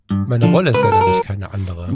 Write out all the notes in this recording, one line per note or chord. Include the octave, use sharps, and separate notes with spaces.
G2
D3 F3
C#2 B4
A#4
A4
A#4
F#3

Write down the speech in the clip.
meine Rolle ist ja dadurch keine andere.